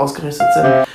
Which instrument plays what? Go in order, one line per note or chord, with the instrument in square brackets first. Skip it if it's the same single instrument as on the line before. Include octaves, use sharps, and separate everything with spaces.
[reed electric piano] F5
[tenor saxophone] C3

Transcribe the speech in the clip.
ausgerüstet sind.